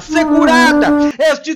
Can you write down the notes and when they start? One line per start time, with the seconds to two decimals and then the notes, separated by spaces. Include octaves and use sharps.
0.09 D#4
0.28 D4
0.47 B3
0.66 D4
0.85 D4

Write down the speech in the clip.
ser curada. Este